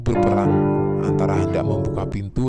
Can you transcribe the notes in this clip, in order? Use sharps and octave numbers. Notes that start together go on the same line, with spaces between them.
G2 F4
D3 G3
G2
D3 G3
F2 E4
C#3 F#3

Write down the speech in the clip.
berperang antara hendak membuka pintu